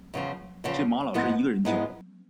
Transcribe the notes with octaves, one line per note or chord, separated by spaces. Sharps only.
E2 C#3 F3
E2 C#3 F3
G#2 F3 G#3 B3 E4
G#2 F3 G#3 B3 E4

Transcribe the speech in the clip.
这马老师一个人教。